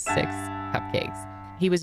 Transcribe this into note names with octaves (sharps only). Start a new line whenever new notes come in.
G2 E5 F#5 G#5 A5 E7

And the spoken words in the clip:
six cupcakes. He was